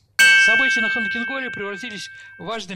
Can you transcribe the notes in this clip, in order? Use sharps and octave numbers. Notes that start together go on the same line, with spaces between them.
G6 C#7 E7 F#7 G7